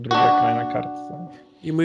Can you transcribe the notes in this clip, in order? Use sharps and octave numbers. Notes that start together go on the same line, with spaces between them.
D4 F#4